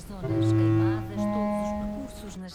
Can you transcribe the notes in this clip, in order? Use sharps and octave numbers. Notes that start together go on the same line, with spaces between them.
C3
A2
G#3